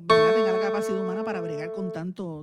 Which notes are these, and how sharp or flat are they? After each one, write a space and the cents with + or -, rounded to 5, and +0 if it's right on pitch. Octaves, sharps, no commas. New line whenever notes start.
A3 +5 C#6 +0